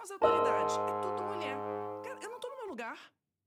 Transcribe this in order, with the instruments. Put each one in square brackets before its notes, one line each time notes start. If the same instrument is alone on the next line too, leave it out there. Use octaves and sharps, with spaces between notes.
[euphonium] G#2 [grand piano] A#4 D#5 [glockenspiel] A5 C6 E6